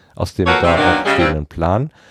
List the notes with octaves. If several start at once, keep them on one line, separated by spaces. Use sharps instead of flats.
F3 A#3 F#4 A4 B4 C#5
C3 C4
D#3 F#3 A#3 B3 C#4 D4
C#3 G3 G#3
G2 C4